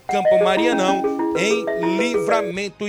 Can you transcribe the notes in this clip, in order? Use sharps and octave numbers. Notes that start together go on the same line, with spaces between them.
F#5
D#5
G#4
E4
C#4
C#4
G#4
E4
B4
G#4
E5
E4
B4
G#4
D5